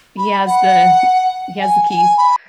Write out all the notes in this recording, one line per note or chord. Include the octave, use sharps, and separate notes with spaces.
B5
F#5
G#5
G#5
B5